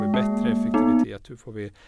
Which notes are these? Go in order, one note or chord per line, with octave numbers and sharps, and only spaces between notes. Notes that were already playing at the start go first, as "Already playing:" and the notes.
Already playing: G#3
A#3
B3 D#4